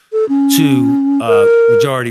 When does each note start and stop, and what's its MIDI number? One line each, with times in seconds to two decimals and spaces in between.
0.13 0.27 69
0.29 1.20 61
1.28 1.83 70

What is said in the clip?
to uh, majority